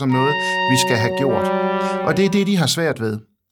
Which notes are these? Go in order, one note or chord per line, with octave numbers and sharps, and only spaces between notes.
F#3 A#5
G3